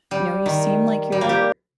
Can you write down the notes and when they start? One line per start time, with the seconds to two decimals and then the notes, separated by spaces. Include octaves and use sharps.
0.11 G3
0.46 D#3
1.12 G3
1.21 A#3
1.29 G4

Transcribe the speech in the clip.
you know, you seem like you're